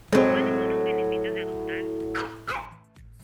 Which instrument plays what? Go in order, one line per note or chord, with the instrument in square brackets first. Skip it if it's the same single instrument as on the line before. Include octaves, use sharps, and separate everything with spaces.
[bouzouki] A2 F#3 [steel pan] G#3 C4